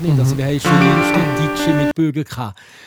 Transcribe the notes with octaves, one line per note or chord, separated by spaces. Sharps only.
D3 F3 C#6
D4 G4 D7
D4